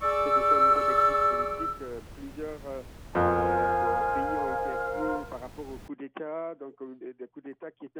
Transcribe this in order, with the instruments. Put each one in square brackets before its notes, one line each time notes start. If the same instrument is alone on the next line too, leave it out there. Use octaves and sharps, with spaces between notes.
[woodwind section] G#4 D5 C#6 E6
[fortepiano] F2 [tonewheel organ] A#4 C5 F5 [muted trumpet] G#5